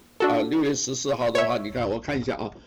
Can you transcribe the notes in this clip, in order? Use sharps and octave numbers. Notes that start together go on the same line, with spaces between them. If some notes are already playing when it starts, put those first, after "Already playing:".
D4 F#4 A4
C#5 E5